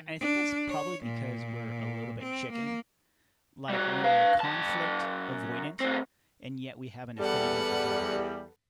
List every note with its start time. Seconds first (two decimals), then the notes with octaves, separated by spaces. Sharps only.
0.20 D4
0.69 C#5
1.04 A#2
2.23 C4
2.52 A#3
3.69 G3 F#4
4.04 B4 F5
4.40 F#2 A5
5.80 A2 C4
7.18 E2 G3 A4 B4 F#5